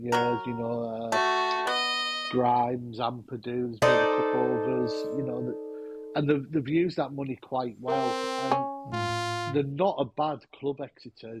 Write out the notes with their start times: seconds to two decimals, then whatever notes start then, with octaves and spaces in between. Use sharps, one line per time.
0.12 F#3 F#4 A#4
1.12 A3 F#4
1.67 B3 D#5
3.82 D#4 A4 C5 D5
7.88 C4 A#4 G5
8.51 C#4
8.93 A2 F4